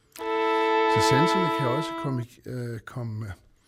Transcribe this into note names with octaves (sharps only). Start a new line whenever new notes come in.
E4 A4